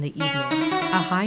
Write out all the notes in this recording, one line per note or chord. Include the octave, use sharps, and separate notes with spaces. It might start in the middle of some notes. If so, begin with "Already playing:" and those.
C#4
D#4
E4
F#4
E4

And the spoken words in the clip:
the evening, a high